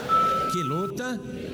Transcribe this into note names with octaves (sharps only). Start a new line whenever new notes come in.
E6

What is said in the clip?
que luta,